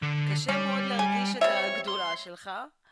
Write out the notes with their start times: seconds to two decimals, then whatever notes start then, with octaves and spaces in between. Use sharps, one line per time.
0.02 D3
0.48 G3 C#4
0.99 G#5
1.41 G3 C4 C#5 E5
1.88 C6